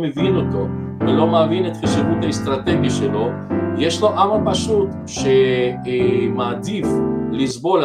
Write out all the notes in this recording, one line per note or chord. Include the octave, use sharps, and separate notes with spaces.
F2 C3 G3 D4
A2 E3 A3 D4 F4
A1 G2 E3 A3 C4
G1 G2 D3 F3
G2 F3 C4 E4
G1 F2 D3 A3 D4
D2 C3 G3 C4
B1 A2 G3 D4 G4
E2 D3 A3 E4 G4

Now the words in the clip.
מבין אותו ולא מבין את חשיבות האסטרטגי שלו, יש לו עם הפשוט שמעדיף לסבול,